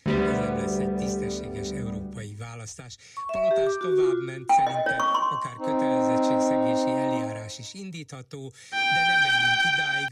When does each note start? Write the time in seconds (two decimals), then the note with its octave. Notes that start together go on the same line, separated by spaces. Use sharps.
0.06 D2 G3 B3
3.17 C#6
3.29 E5
3.51 G4
3.67 D6
3.81 F#4
4.00 F4
4.49 G5
4.67 D#5
4.86 C#5
5.00 C#6
5.15 C6
5.58 C4 D#4
8.74 G5